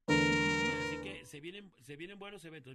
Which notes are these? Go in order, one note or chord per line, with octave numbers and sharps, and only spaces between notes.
E2 D3 A3 A#4